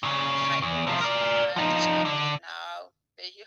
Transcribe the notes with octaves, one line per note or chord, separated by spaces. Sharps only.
A#2 C#3
E2
C3 F3
A#4 D5
F3 D#4
D3